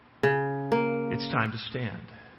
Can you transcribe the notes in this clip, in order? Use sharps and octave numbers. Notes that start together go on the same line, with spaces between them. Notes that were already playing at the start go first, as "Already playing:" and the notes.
C#3
A#3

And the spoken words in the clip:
It's time to stand.